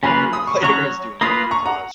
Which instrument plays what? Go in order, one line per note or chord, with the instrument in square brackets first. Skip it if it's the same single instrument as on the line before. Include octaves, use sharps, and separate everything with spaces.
[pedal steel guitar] C#3 F#3 A#3 F4 B4 [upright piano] G#5 B5
[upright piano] B5 D#6
C#6
B5
[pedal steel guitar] F#3 C#4 F#4 C#5 [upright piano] A#5 C#6
[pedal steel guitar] A#3 F4 B4 [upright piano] B5 D#6
[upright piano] A#5 C#6
F#5 A#5